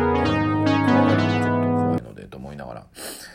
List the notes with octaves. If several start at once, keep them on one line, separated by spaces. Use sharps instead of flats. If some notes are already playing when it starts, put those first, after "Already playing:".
Already playing: E2 C#3 B3 G#4 A#4
C#4
G#2 D#3 D#4
C#4
B3
G#2 E3 B3
B3
B3